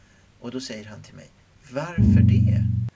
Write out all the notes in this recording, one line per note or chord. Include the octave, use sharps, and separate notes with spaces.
F#2 A#2 G#3